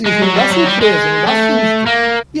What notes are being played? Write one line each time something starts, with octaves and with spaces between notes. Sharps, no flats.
G#3
F#3
G3
F#3
G3
G#3
A3
A#3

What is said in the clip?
isso, não dá surpresa, não dá susto. E